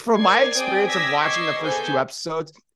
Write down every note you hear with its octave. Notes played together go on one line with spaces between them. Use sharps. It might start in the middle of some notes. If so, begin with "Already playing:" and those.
A#4 D5 G#6 C7
C4 G#4 D5 G5 D#6 D7
D5 D#6 E6 G#6 A#6 B6
D#5 C#6 D6 E6 G#6 C7
B3 G#4 A4 C5 G#5 G6